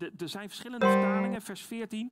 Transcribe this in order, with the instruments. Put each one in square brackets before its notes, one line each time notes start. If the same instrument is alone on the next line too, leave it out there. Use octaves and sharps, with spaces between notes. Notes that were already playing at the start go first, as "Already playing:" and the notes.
[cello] G3 [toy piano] A#4 F#5 C6 [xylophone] C5